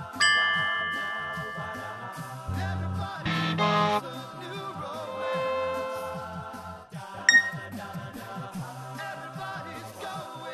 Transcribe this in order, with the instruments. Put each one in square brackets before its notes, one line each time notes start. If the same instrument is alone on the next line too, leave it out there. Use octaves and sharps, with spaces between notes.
[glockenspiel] D6 G#6 A6 C7 F#7 G7
[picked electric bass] F#2
[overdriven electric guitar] G#2 A4 [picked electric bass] E3
[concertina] G#3 G#4 [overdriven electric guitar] C5 D#5
[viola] C5
[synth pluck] A#6